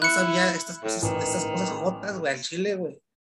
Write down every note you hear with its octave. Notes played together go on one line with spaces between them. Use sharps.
E4 F#6 C#7
A2
A1 D#3